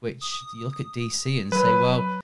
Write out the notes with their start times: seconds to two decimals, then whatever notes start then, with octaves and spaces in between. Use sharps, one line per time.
0.21 D#6
1.52 F#3 B4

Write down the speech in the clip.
Which you look at DC and say, well,